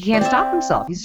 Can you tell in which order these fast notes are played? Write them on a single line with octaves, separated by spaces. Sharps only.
D5 C5 C4 E5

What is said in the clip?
can't stop himself. He's